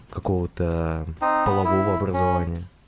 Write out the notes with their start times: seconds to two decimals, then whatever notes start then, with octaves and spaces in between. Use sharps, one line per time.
1.21 C4 D#4
1.45 B3
1.65 E4
2.13 C#4